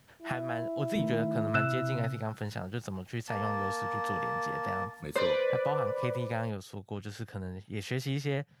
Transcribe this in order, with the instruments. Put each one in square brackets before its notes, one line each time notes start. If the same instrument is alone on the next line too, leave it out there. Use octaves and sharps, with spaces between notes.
[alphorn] E4
[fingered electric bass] D#3 A3
[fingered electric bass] C3 [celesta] E6 F#6 E7
[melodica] A#3 A5
[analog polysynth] B4 D5 [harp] C5